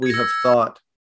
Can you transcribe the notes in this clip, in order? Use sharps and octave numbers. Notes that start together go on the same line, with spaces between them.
E6 G#6 A#6 C#7